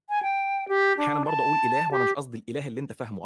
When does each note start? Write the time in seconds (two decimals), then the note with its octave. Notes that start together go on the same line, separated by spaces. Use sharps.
0.10 G#5
0.23 G5
0.68 G4
0.98 D4
1.26 A5
1.92 G4